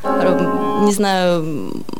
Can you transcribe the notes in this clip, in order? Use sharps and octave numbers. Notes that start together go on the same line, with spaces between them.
G#3 C4 C#4 F#4
G5 G#5